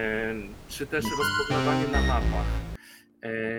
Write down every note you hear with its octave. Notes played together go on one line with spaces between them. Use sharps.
B5
C6 F6 F#6
C3 C4
C2 A#6
A1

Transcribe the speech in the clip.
czy też rozpoznawanie na mapach.